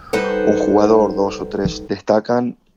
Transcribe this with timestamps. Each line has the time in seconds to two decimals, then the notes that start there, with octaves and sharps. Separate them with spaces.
0.13 G3 D#4 A4 B4 C5 F#5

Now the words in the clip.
un, jugador, dos o tres destacan,